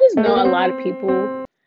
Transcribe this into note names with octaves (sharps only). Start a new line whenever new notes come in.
A3
A#3
B3
C4
C4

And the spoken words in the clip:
just know a lot of people